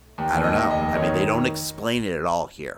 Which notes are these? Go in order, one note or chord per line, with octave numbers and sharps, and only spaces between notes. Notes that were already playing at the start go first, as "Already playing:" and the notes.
D#2
D#2
D#5
D#2
D#5
F1
D#3 C#5